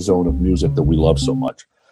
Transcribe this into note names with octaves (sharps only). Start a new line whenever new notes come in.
C4
C#2
C#3
C#3
C#2
C#3
C4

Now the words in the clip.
zone of music that we love so much.